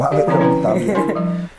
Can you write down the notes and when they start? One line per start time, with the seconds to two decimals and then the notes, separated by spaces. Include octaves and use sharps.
0.12 G4 D5 F5
0.27 D3 F3 C4 E4 C#5 A#5
0.39 C4 C#4 E4 B4 G5 A#5
0.70 C5
0.95 D4 E4 A#4 G#5 C6
1.15 F3 G3 D#5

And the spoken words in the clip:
Verga, pues, está bien.